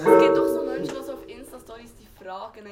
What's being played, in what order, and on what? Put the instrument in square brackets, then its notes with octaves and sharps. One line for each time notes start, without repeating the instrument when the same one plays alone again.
[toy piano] E4 G4 A4 A#4 C#5